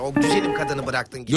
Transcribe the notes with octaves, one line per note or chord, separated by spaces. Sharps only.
D4
A#4
G#4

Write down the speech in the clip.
O güzelim kadını bıraktın gibi.